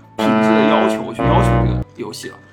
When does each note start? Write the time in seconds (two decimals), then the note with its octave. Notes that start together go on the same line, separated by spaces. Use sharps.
0.19 A2 A3
1.19 B1 A#2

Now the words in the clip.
品质的要求，我去要求这个游戏了。